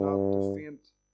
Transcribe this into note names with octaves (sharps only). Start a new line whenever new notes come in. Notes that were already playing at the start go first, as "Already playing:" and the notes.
Already playing: G2